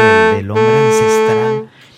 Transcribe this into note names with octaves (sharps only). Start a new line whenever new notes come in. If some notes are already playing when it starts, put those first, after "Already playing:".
Already playing: A3
A3